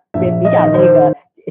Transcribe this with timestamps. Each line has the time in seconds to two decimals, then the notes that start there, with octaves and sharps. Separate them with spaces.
0.14 A#1 E5
0.45 D#5
0.59 D#3
0.74 C5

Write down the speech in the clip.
比比较那个